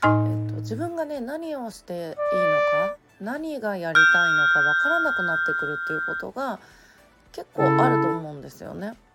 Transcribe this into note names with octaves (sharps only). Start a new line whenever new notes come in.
A2 D#4 D#5 G#5 C6 F6
D5
F6 G6
C#3 E4 A4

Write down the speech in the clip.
えっと、自分がね何をしていいのか何がやりたいのか分からなくなってくるっていうことが結構あると思うんですよね。